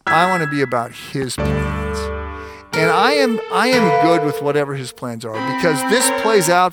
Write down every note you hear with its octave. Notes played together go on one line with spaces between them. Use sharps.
E6 G#6 B6
D2 G2 A4 D5
A4 A#4
A#3 B4
C4 B5
B5
A#4 C#5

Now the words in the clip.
I want to be about his plans. And I am, I am good with whatever his plans are because this plays out